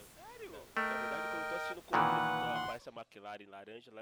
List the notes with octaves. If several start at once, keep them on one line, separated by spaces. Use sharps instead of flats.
A3 A#4 D#5 G5
A#2 D#3 E3 B4 F#5
C6